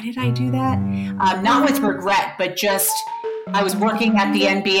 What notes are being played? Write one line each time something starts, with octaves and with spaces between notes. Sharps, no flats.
B2
G2
C#4
A4
A5
A#5
A4
F#3
G#3
G#5
G#3
D4
C5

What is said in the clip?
did I do that? Um, not with regret, but just I was working at the NBA